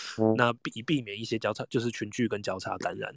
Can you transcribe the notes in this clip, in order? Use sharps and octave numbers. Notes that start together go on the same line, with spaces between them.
A2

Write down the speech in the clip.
那避避免一些交叉，就是群聚跟交叉感染。